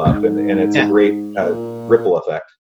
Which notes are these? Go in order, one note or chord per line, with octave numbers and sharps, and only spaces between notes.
G#2
A#2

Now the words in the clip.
up and, and it's yeah. a great uh, ripple effect